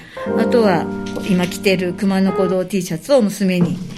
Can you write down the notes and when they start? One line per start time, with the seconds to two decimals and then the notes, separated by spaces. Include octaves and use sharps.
0.17 C5
0.26 G2 G3 A#3 A#4
2.28 G#4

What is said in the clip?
あとは 今着てる熊野古道 T シャツを娘に